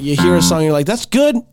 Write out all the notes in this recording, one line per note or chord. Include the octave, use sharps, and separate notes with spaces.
F2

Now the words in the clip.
You hear a song, you're like, that's good.